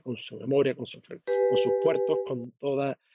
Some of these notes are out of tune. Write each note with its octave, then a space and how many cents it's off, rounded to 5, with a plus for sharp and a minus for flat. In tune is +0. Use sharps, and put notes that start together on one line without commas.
G4 +0 B4 +0 G#5 +0